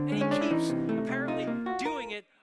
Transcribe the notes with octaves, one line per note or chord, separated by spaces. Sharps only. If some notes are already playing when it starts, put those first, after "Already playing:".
Already playing: D3 C4
G#3
C#4
C#4 D4
E4
E3 D#4
C3
A3
C3
D#4 F4
A#3
F4 F#4
A#4